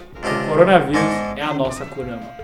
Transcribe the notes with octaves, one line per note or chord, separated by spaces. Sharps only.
C#2 C3 D4 F4 D#5
G#2 G#3 D4 D#5 G#5 C#6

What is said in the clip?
O coronavírus é a nossa Kurama.